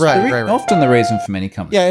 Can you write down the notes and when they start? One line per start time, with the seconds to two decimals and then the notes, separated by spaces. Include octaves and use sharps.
0.08 G5
0.68 F5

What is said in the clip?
Right, the re- right, right. often the reason for many companies.